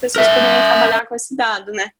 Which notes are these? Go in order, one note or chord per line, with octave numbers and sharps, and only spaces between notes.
A#4 E5